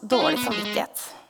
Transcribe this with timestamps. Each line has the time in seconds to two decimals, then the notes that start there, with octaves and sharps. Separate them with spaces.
0.12 F4
0.22 D#4
0.36 B3
0.51 G#3
0.65 G#3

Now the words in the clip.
dårlig samvittighet